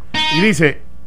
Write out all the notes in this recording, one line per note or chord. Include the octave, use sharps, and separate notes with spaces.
D#4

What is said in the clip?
Y dice,